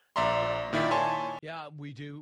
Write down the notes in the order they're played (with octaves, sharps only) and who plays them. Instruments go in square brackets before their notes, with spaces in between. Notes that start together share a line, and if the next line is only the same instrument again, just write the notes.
[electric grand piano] A#1 D5 E5 A#5 C6
A#2 D#3 E4 D5 B6
C#5 G#5 A5 C6 C#6